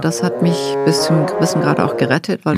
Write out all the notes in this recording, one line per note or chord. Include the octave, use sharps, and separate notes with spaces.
A#2
A#2
B2
C#3
D#3
F3
F#3
G#3
F#3
F3
B2
G#2
A#2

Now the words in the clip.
Das hat mich bis zum gewissen Grad auch gerettet, weil Mhm.